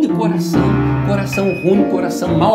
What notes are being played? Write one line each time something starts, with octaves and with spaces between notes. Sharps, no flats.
E3 F3
D2 C3
D#7
A#3 C#4 D4
E2 A2